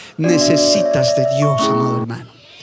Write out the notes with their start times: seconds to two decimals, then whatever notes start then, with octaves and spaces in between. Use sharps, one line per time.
0.24 B3 D4 F#4 D5
0.41 E5
0.58 D5
0.75 C#5
0.86 E5
0.91 D5
1.08 E5
1.25 E5
1.42 C#6
1.59 A3 C#4 E4 G#4 C#6